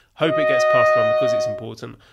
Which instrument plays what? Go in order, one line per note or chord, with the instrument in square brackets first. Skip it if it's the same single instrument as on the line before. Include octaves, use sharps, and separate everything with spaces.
[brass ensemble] F#4 D#5